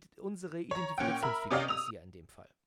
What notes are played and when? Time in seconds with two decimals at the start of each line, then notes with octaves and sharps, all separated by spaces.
0.71 C#5 A#5
0.98 A#2 C#4 F#5 G5
1.23 A#4 E5 B5
1.51 C3 C#4 G4 D5 D#5 F5
1.68 D#6 E6 F7